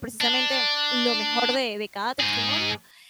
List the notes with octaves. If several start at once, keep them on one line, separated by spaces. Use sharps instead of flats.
D4
G#2 G#4